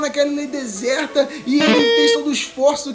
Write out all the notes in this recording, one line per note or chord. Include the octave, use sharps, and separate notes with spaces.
D#4
A3
B4
A#4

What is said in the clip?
naquela ilha deserta e ele fez todo o esforço